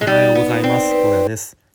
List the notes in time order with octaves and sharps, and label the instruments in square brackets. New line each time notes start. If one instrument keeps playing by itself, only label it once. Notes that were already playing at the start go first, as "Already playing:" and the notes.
[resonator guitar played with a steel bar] G#3
[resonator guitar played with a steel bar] G3 [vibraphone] D#4
[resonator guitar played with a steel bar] B3 [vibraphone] B4
[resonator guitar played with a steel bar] C4 [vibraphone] D5
[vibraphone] B4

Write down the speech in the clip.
おはようございます。高野です、